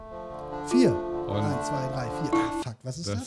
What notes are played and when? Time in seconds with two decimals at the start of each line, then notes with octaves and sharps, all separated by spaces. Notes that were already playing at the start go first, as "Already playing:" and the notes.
Already playing: A3
0.11 F3
0.31 D3
0.52 D4
0.71 A3 F4
0.91 F3
1.11 D3
1.32 D4
1.51 A3
1.72 F3
1.92 D3
2.12 D4
2.32 D4 E4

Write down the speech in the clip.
Vier. Und- Eins, zwei, drei, vier. Ah, fuck, was ist das?